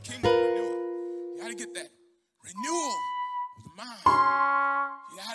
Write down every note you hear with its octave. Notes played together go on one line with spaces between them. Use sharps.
F4 A#4 B4
B5
C#4 C6